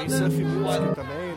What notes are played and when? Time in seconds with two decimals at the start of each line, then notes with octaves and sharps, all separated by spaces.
0.06 D#3 G3 C4 G#4 A4
0.18 E3 C#4
0.34 G#4
0.65 A#4 D5 D#5
0.78 C#3 F#3